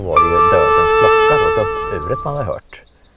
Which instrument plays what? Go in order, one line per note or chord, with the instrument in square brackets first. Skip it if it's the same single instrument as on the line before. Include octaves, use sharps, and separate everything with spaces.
[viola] A4 [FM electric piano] D6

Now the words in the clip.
var det ju dödens klocka då, dödsuret man hade hört.